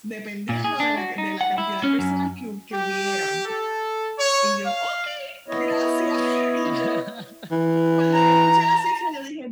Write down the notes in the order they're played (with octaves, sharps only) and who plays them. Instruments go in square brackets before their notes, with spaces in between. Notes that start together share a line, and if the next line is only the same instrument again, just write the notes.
[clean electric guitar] A#2
G#4
D4
F#4
D#4
F#5
E4
C#4
F#2
[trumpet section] G4
A4
C#5
F5
[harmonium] B3 E4 C#5 D#5
[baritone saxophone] E3
[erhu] A#5